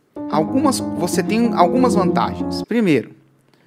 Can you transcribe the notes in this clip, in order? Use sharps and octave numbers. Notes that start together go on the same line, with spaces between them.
D4
G#3
G#2
G#3
D4
G#3
F3
F3
G#3
B3
F#2
F3
F3
F2
C#4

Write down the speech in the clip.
algumas, você tem algumas vantagens. Primeiro,